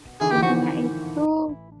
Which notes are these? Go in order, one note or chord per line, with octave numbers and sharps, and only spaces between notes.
D3 E3 G#4
E3 G4
D#3 F3 F#4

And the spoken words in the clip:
intinya itu